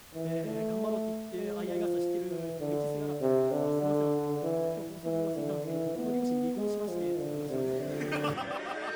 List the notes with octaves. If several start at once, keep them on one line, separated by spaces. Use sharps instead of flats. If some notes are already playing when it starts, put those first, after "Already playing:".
E3
A3
G#3
F3
E3
D3
C3
D3
D3
E3
E3
D3
E3
B3
G#3
F3
D3
C3
D3